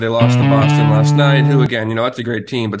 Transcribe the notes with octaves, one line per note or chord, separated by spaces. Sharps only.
B2
C#3
D3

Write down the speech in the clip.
They lost to Boston last night, who again, you know, that's a great team, but